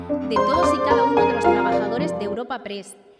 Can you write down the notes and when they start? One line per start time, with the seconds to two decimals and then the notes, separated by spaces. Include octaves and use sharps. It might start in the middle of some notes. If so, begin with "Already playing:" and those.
Already playing: F2
0.09 D4
0.36 G#3 C5 C6
0.54 C6
0.63 D4 D5 D6
0.90 C3 A#4 A#5
1.17 F2 G#4 G#5
1.44 G3 F4 F5
1.71 C3 D5
1.99 F3